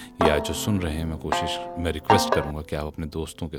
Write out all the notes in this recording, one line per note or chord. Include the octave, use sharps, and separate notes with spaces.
A3 A#4
F3
A#3 C4 A#5
B4 C#5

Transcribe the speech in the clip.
या जो सुन रहे हैं, मैं कोशिश, मैं रिक्वेस्ट करूँगा कि आप अपने दोस्तों के